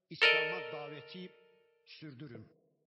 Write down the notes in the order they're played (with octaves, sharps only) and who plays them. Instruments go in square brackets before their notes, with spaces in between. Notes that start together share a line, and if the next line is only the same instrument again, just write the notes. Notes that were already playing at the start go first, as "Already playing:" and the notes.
[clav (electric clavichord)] A4 A#4 D5 D#5